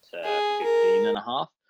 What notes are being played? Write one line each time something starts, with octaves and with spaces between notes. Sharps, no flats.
G#4
A#4